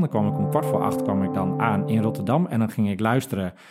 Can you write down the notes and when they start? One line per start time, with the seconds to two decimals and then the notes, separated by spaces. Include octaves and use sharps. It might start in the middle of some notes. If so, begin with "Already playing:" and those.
0.12 D3 C4